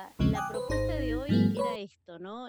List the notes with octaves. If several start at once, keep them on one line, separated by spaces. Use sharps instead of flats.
A#1 D#2 C#3 F3 G#3 C4
G5 G#5 D6 D#6 F#6
B4 C5
G#1 D#4 C5 A#6
G#2 F3 G3 A3 B3
B4 C#5 B5